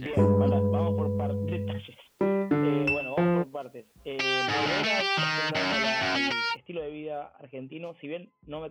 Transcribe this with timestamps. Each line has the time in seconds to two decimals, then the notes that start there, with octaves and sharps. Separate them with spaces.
0.17 G2 G#3 B4
2.21 G3
2.51 D3
2.87 E7
3.17 F3
4.21 G4
4.49 G#2
4.67 D2
4.84 A3
5.00 G4
5.17 D#3
5.55 F#2
5.72 A3
5.84 A3
6.02 F#2
6.16 C#4
6.32 A#4